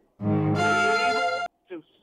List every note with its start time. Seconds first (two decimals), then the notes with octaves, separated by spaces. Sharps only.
0.21 G#2 D#3
0.56 A4 F5